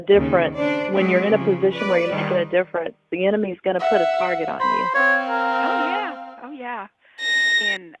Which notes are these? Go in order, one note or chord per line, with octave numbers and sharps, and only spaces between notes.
D#2 C#3
C#3 D4 C5 D5
F#3 G#3 C4 G4
C#3 F3
B4 D5
D#3 G3
E5 F#5
C5 B5
C4 C#5 F5
A#4
A#6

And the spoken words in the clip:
difference when you're in a position where Oh, you're yeah. making a difference the enemy's going to put a target on you Oh yeah, oh yeah, and